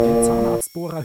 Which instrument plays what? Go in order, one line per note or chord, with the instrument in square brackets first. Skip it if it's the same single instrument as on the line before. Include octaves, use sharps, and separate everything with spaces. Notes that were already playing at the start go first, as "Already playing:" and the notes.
Already playing: [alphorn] A#2